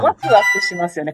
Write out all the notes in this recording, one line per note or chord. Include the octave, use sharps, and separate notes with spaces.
G5
F6
B5
B6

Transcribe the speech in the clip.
ワクワクしますよね。